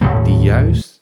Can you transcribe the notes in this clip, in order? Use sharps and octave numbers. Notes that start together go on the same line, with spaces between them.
D#1 G#1 A2 A3